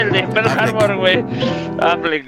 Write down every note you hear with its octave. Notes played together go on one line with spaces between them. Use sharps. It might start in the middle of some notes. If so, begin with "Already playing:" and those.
Already playing: B2 A4
C2
A3
C2
B2
C2
A3
C2
B2
C5
E2 B4 D5
G3
G4 B4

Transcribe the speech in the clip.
el de Pearl. Harbor, güey. Affleck,